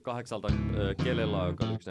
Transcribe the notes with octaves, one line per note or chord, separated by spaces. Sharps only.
C#2 G#2 B2 E3
F2 D3 D#3 F3
A2